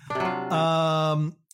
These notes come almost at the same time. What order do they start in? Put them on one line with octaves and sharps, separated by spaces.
D4 C3 F#3 F4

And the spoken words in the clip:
Um,